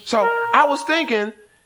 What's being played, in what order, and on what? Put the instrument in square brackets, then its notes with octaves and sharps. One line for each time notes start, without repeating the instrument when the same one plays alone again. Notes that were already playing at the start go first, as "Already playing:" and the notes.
[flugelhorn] A#4 [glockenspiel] A#5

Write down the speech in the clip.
so I was thinking